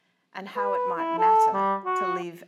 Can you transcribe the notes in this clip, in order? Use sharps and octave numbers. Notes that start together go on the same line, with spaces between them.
B4
E4
A4
G3
F#4